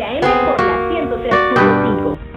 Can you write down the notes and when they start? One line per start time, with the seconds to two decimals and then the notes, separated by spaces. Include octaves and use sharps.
0.22 B3 C4 G#4
0.59 A#3 F#4
1.31 F#4 D5
1.56 G2 B2 G3 B4 G5